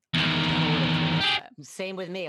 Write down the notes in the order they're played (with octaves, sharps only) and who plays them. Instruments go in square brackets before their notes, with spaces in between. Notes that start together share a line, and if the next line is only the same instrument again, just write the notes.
[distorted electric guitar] E2 D#3
G4 G#4